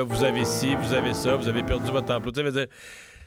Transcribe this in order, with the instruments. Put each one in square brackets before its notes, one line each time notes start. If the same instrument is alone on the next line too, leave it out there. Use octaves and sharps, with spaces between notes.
[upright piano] A#1 A#2 G4
A4
G#4
A#1 A2 E3 A#4
F1 D#2 C#3 E3
C#2 C#3 E3 A4
A1 G#2 E3 G#4
F#1 F2 C3 E3
A#1 A#2 G4